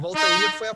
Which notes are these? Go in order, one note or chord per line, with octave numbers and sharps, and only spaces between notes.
D#4